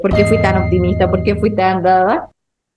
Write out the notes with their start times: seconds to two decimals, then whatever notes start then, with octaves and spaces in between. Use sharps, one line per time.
0.11 E2 G#2 D#5 C7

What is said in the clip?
¿Por qué fui tan optimista? ¿Por qué fui tan dada?